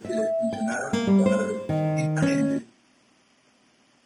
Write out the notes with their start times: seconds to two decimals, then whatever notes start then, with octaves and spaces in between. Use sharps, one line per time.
0.05 E5
0.53 G5
0.93 A#3
1.07 G3
1.26 C5
1.69 D#3
2.22 C#4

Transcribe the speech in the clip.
que les funcionaron? Finalmente,